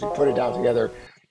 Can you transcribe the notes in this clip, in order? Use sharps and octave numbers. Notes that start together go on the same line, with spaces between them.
G#3
F3
D3
B2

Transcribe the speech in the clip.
You put it down together